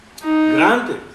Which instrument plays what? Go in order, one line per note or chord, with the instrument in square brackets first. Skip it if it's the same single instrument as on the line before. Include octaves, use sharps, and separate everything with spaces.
[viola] D#4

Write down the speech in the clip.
Granted,